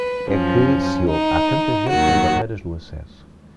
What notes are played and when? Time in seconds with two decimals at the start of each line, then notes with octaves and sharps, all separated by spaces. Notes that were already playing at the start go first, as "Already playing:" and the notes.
Already playing: B4
0.30 F#2 F3 C#4
1.10 D#4
1.89 D#2 D#3 F#3 F#4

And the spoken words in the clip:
é que se há tanta gente com barreiras no acesso,